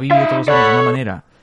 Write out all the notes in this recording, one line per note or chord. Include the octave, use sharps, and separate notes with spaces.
D#4 F4 E5
A4 C#5 D5 F#5 B5